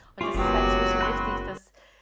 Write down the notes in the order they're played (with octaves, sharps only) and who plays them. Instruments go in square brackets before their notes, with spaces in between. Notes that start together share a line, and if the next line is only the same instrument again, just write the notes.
[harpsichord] A3 C#4 [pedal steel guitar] F4 G4
[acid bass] F#1 [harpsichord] B2 D#3 G#3 [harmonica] F#3
[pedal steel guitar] F#4 B5 C6